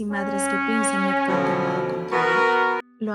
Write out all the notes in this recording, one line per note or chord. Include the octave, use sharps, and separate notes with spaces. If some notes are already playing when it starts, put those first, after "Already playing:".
C#4
B2 D3 F3
B3 F#4 A#4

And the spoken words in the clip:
y madres que piensan y actúan de un modo contrario lo